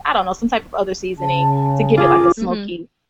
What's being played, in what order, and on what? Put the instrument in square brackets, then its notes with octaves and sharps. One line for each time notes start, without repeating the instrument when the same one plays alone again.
[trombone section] C#3 [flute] A5
[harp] F4 G#4 A#4 [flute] D6